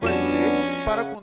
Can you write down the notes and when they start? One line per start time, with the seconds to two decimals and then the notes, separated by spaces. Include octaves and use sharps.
0.02 F2 G3 B3 C#4 D4 F#4 E7
0.84 C#3 F#5